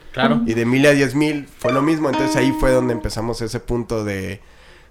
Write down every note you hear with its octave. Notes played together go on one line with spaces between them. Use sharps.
A#3 B3
D#5 D6
D#4